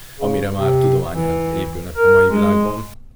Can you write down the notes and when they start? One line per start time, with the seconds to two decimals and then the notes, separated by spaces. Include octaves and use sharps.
0.19 C#3
0.51 C3
1.13 E3
1.96 A#4
2.30 G#3